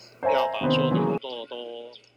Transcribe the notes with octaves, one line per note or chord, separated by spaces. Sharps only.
C5 C#5 E5 G#5 A#5
C3 D#3 B3 C4
E3 F#3 A#3 C#4 G#4